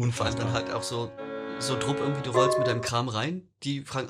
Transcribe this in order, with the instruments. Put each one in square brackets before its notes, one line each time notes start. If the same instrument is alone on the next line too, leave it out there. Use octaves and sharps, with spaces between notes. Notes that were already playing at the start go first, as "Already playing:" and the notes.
[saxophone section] F#2 C#4
A2 D3 C#4
[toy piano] F#4 G4 D#5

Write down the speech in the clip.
Vor allem Unfassbar. dann halt auch so, so Drupp irgendwie, du rollst mit deinem Kram rein, die fragen,